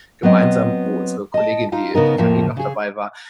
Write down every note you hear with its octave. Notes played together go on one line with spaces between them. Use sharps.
F#3 B3 C4 D#5
D#5 A5
D#4 F4 F5
C#3 B3 D#4 A#4
F2 A2 F3 A#3
C#3 G#4